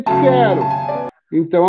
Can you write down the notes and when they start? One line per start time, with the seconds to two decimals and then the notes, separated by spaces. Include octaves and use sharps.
0.06 C#3 F#3 A3 A5
0.50 G#5
0.61 A5
0.70 G#5
0.89 D5
0.94 B3